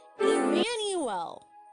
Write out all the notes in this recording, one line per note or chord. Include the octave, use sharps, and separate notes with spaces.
G#3 B3 D4 F4 G4 A4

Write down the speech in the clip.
Emmanuel